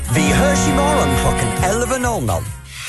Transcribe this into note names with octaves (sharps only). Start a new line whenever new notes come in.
F#3 B3 F#4 A#4 D#5 F5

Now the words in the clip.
Vi hörs imorgon klockan 11.00.